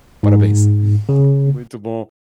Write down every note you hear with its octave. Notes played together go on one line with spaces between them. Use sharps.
G#2
C#3